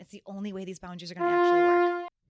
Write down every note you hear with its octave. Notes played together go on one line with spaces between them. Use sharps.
F4